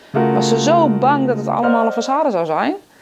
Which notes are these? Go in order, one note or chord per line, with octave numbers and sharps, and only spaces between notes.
C#3 A3 F4 F#4 A#4
C5 D5 D#5 F#5 F6